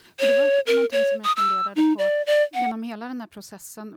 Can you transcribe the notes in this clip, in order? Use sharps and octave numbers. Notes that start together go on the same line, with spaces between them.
C#5
A#4
C#5
D#6
E6
D#4
D5
D5
F#5